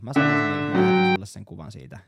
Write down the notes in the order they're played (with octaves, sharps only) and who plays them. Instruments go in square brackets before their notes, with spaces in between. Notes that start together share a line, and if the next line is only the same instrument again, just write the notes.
[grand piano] D3 [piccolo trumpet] E5
[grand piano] F#3 [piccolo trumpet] G5